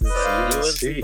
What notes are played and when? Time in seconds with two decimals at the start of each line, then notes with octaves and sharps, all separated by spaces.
0.05 D#5
0.10 B4
0.15 D5
0.19 C5
0.24 F5